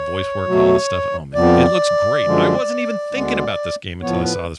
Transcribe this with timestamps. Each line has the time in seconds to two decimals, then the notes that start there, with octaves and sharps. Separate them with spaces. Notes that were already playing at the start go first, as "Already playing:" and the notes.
Already playing: C#5
0.45 B2 F#3 A3
1.34 F2 F3 B3 D5
2.24 F#2 D3 F3 G#3
3.13 D2 D3 G#3 B3
4.02 A2 F3 B3 C#5
4.24 B4